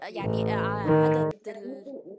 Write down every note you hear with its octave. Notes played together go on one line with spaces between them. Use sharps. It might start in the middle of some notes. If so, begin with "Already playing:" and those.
A1
D#3